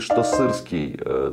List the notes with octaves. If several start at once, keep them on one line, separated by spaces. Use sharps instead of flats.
D#4 D5 F5
D#4 C5 D#5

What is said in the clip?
что Сырский э,